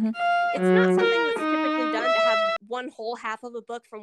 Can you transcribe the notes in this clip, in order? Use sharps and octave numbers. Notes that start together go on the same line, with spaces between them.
F5
F#3
A#4
D#4
E5